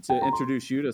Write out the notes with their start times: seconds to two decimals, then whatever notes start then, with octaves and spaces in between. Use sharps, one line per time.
0.10 G5
0.22 A#5
0.33 C6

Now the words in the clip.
to introduce you to